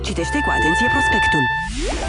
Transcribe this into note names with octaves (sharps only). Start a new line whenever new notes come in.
A5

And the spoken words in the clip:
Citește cu atenție prospectul.